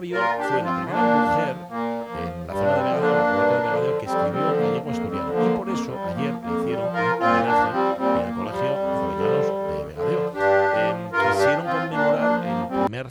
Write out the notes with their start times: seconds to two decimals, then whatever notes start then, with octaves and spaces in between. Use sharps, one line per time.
0.11 A#2 F4 A#4
0.38 D4 G4
0.51 F3
0.64 C4 F4
0.90 A#2 A#3 D4
1.30 F3
1.69 A#2 A#3
2.09 F3
2.48 G2 G3
2.63 D4
2.74 G3 C4
2.87 D3 F3
3.00 A#3 D4
3.26 G2
3.66 D3 F3
4.05 F2 G3 C4
4.31 G3 C4
4.44 D3 F3
4.57 A#3
4.84 F2 A#3
5.10 G3 C4
5.22 D3 F3
5.36 A#3
5.62 F2 A#3
5.89 G3
6.02 F3
6.15 A#3
6.41 F2 A#3
6.67 G3
6.80 F3
6.93 F4 A#4
7.20 A#2 C4 F4
7.45 A#3 D4
7.59 F3
7.72 G3 C4
7.98 A#2 G3 C4
8.24 A#3
8.38 F3
8.50 G3
8.76 F2
9.16 D3 F3
9.55 F2
9.94 D3 F3
10.34 G2 D4 G4
10.73 F3
11.12 G2 F4 A#4
11.38 D4 G4
11.52 F3
11.65 C4 F4
11.91 A#2 A#3 D4
12.09 C4
12.17 A#3 D4
12.30 F3
12.43 A#3
12.69 A#2 G3 C4